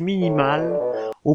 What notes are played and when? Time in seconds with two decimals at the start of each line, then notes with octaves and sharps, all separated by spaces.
0.21 A2
0.57 B2
0.68 D3
0.80 B2
0.92 A2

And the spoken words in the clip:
minimal au